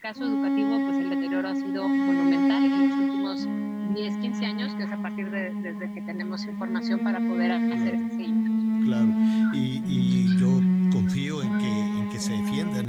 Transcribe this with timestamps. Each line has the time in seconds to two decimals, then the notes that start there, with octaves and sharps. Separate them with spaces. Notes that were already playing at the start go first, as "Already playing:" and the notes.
0.18 C#4
1.79 C#4
3.39 G#3
5.80 G#3
6.61 A#3
8.21 A3
9.81 F#3
11.41 G#3
12.21 G#3